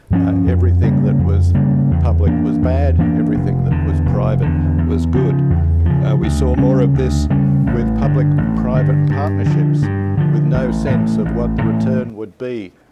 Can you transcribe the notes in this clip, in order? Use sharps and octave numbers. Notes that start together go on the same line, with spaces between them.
G2 F3 C#4
F2
C#3 G3 A#3
F2
C#3 G3 A#3
E2
E3 A#3 D4
E2
E3 A#3 D4
F1
E2 D3
F1
E2 D3
E2
C#3 F3
E2
C#3 F3
D2
C#3 G3 C#4
D2
C#3 G3 C#4
A1
G2 D3
A1
G2 D3
G2
D3 F3
G2
D3 F3
A1
A2 E3
A1
A2 E3